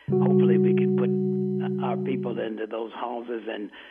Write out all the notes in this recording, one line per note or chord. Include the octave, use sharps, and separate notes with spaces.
C#3 G3 F#4